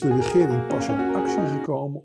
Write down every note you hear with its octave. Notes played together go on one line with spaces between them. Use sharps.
F#4
G#4
A#4
G#4
F#4
A#3
C#4
A#3
C#4
F#4
A#4
G#4
F#4
D#4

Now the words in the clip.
de regering pas in actie gekomen